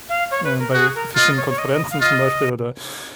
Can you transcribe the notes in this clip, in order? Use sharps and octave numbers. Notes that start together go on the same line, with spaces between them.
F5
C#5
B4
A#4
F#4 G#4
A#4
F4 D#5
C#5
C#5
D#5
D#5
F5
F4 D#5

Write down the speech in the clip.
äh, bei verschiedenen Konferenzen zum Beispiel oder